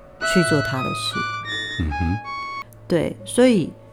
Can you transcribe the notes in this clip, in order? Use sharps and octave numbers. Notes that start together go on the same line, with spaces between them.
E5 F#6
D#6
D6 F#6
A6 A#6
G#5
C#6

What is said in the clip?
去做他的事。嗯哼，对，所以